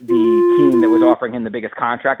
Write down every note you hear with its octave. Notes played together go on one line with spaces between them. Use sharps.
F4
E4
F4
F4
E4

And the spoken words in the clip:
the team that was offering him the biggest contract.